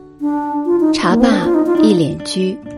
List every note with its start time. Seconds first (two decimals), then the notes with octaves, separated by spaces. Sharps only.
0.21 D4
0.66 F4
0.80 D#4
1.09 A#3
1.21 C4
1.32 D4
1.44 F4
1.54 D#4
1.66 F4
1.78 D#4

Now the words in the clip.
茶罢一敛居，